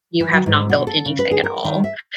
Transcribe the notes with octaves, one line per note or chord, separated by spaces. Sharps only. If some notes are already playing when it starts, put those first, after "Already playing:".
E3
F#3
G#2
B2
A4
C#3
B4
G#4
A#4
D#3
E5